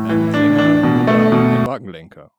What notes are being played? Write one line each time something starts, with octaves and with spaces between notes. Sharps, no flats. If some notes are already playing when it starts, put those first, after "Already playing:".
Already playing: A2
E3
D4
D4
B2
A3
B2